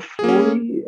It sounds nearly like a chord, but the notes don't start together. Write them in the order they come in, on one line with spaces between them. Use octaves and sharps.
G#4 A#3 C#4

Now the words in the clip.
fui